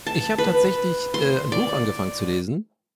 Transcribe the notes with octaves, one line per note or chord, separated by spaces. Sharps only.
A5
B4
C6
D5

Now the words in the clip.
ich habe tatsächlich äh, ein Buch angefangen zu lesen.